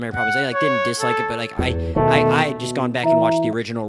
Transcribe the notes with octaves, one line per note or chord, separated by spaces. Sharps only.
F#5
C#5
A4
E2
B2 D#3 A3
B2
E3 E5 A#5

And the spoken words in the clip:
Mary Poppins. I like didn't dislike it, but like I I I had just gone back and watched the original